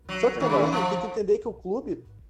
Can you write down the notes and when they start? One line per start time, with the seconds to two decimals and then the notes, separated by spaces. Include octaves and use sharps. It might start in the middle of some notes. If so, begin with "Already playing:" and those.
0.09 F#3
0.40 D#3
0.49 C#3
0.58 D#3
0.72 F3